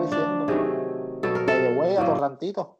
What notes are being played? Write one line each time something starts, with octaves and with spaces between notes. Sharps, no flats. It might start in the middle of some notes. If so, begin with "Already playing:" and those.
Already playing: D3 F3 A3
D4
C3 D#3 F#3 A3 G#4
B2 F#3 B3 A4
A#4
A4
A2 F#3 A#3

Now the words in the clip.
diciendo. By the way, atorrantito,